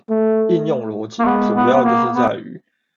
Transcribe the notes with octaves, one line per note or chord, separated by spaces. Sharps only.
A3
A#3
G#3 B3
B3
B3
A#3
B3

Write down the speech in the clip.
应用逻辑主要就是在于，